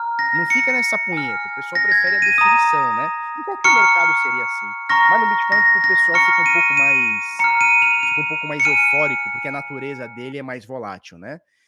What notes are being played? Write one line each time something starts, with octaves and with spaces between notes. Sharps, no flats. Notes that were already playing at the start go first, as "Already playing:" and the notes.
Already playing: A#5 F6
A#6
C#7
G#5 F6
A#6
G#6
A#6
D#7
A#5 D#6
A#5 C#6 F6 C#7
A#5 C#6 F6 A#6
A#6
A#6
A#5 C#6 F6 C#7
D#7
D#7
A#5 F6 C#7
D#7
F7
D#7
C#7
G#5 F6 D#7